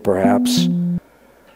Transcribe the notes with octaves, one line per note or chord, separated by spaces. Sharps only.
B3
F3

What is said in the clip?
perhaps.